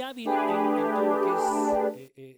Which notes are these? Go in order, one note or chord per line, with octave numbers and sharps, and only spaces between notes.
A3 D4 G4 G#4 B4